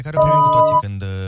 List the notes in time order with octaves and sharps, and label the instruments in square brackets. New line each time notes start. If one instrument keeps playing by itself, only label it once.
[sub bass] D3 [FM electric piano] D#5 [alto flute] B5